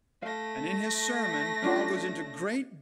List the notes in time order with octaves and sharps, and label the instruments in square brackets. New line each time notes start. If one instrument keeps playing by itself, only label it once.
[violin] A3 A#6 [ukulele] F5
[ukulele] C#4 D4 F4